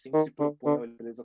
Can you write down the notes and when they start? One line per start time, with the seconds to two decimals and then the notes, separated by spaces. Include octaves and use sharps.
0.13 D#3
0.39 D3
0.66 D3